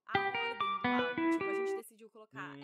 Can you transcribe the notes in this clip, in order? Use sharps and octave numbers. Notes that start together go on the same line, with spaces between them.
G4
A#4
D6
B3
B4
E4
G4